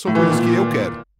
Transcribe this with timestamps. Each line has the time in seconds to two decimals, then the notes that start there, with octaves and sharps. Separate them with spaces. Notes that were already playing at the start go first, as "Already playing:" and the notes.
0.07 A2
0.15 E3
0.23 D#3
0.31 A#2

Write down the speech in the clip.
são coisas que eu quero,